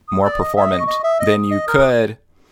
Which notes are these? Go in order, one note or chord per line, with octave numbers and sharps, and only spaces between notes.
D#6
D5 E6
D#6
D#5
E5 D#6
D#5
C#6
D#5
E5 D#6
E6
D#5
D#6
D#5
A#4